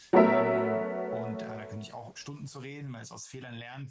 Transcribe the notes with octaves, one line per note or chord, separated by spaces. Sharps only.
F#3 A3 B3 C#4 A#4 E5